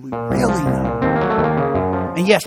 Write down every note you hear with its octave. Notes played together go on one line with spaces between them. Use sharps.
A#2
C2
F3
C2
A#2
D#2 C4
A#3
F#3
A3
D#2
A#3
C#3
F#2
F3